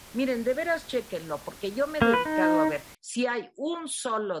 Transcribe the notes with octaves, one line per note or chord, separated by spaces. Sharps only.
A#3
B4
D#4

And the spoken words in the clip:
Miren, de veras chequenlo, porque yo me he dedicado a ver si hay un solo